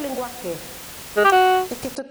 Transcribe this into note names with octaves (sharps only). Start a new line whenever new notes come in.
G#3
G4
F#4